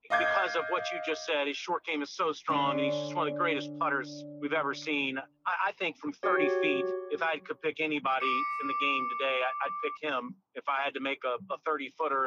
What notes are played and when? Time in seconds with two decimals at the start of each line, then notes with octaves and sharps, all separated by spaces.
0.10 D#5 F5 D6 G6 G#6
2.48 D3 C#4 D4 A4 D5
6.23 F#4 G4 C#5
8.20 D6 C#7